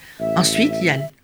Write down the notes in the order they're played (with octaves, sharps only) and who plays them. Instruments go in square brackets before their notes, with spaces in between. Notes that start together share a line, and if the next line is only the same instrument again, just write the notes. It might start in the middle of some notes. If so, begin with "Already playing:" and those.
[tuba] A1 [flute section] E5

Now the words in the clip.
Ensuite, il y a